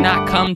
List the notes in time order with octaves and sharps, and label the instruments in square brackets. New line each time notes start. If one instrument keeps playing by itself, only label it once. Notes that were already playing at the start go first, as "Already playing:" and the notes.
Already playing: [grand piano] G2 D3 A3 F#5
D6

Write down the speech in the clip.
not come